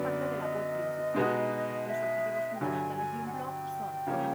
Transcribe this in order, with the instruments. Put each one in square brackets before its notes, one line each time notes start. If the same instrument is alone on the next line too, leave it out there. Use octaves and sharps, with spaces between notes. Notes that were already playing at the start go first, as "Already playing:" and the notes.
Already playing: [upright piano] F#2 D3 F#3 B3 [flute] D5
[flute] D#5
[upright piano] B2 G#3 B3 D#4 F#4
[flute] E5
G5
[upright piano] G2 D3 F#3 [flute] G#5
[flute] G#5
F#5
G5
[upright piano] C#3 F3 A#3 C#4